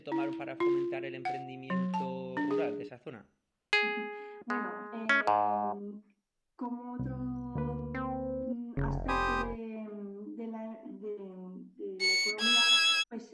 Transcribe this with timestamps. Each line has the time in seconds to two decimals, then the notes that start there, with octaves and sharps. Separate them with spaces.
0.12 E4
0.60 F4
1.25 F#5
1.70 F#3
1.94 A5
2.37 D4
2.51 G#4
3.73 G#4
4.50 G#3
5.09 C#4
5.27 G#2
6.99 C2
7.55 D2 A#3 B4
7.94 C4
8.77 F1 C#3
9.09 G4 C5 G#5 B5 D#6
12.01 C#7
12.40 E6 G#6